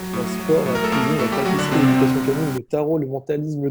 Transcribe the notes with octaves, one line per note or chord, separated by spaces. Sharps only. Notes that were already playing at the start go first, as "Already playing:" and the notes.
Already playing: F#3
A2
F#3
A2
A#4
A4
A2 A#3 A#4
A2 A3 A4
G3 G4
F#3 F#4
D3 D4
C2 C3 C4
C2
G3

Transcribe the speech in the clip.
Dans le sport, dans la cuisine, la pâtisserie, l'éducation canine, le tarot, le mentalisme, le